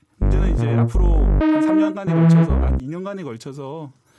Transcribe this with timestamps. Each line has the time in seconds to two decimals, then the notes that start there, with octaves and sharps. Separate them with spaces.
0.22 G1
0.58 A#2
0.95 G1
1.41 D#4
2.07 E3
2.49 C2